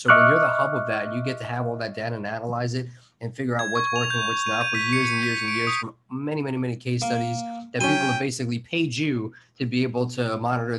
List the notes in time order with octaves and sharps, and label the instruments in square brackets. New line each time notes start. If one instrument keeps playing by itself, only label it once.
[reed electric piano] D#5 E5 C#6 D6 F6 F#6
[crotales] G#6
C#6
F7
G6
D#7
D#7
B6
C#7
D#7
B6
D7
D#6
[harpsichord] A#3
[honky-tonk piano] F#3 C#4 [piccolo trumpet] G5 [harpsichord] C6 [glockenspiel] D#7